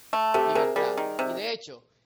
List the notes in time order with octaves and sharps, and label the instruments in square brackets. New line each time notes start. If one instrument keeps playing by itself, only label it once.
[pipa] A3
[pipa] C3 [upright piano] G4 A4
[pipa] C3 [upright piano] G#4 A#4
[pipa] G3 [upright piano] G#4 A#4
[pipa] D#3
C3